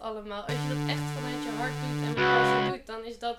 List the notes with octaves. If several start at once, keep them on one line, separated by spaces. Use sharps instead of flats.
D3
C#2 F#4 B4